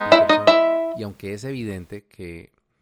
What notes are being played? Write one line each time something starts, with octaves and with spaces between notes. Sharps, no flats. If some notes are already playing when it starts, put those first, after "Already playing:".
Already playing: G#3 B3 D#4
E4 E5
D#4 D#5
E4 E5